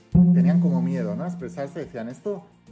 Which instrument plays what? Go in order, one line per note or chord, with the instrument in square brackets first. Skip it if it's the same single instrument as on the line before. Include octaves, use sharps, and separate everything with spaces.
[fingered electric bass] F3 F#3